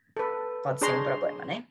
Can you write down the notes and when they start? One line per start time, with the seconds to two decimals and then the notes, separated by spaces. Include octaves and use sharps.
0.17 A4 B4
0.81 D4 G#4 C#5 A#5 C6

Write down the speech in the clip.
pode ser um problema, né?